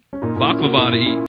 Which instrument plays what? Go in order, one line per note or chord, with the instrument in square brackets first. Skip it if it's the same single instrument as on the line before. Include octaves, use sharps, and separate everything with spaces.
[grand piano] C#4
[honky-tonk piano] A#2 [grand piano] D#4
[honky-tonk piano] A#2
[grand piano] E4
[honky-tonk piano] C#4
[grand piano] F#4
[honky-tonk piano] A#3
[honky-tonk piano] A#2 [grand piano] E4
[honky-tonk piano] A#2
[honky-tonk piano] C#4 [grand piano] E4